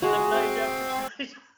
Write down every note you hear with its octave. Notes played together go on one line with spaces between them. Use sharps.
G#3 F#4
C4